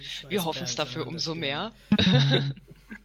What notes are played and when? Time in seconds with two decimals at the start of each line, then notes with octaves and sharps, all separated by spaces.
1.92 G#3
1.99 G2
2.06 F#3
2.13 C#3